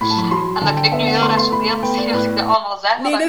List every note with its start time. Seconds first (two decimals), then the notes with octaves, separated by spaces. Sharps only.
0.01 A2 B5
0.10 A5
0.19 B5
0.31 F#3 C6
0.61 D3 A5
0.77 G5
0.92 B3 E5
1.07 F#5
1.22 A3 C6
1.37 C6
1.52 A3 B5
1.67 B5
1.83 B3 G5
1.98 D5
2.12 A2 B4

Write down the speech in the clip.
Mm -hmm. En dat klinkt nu heel rationeel misschien als ik dat allemaal zeg, nee, maar dat,